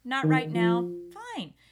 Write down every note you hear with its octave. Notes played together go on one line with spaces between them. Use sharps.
D#3
F3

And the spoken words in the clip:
not right now. Fine.